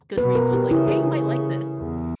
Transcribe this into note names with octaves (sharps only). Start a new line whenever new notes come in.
B2 B4
A#4
G4
C#3 E4
G#4
E2